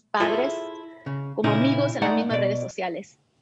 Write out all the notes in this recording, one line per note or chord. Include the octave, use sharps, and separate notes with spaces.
E4 F4 G#4 A4 C5 E5
C#3
A#2 C#3 C#4 D#4 E4
G#3 A3 D#4 D5 F#5
B2 D5